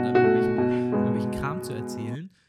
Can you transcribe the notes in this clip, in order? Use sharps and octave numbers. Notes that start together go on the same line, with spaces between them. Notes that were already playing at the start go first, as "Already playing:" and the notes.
Already playing: B2 F#4
F#4
A3
B2
G#3 B3